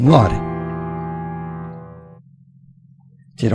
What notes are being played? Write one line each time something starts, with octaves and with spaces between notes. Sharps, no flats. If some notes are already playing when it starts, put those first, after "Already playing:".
E2 A#2 G4 C6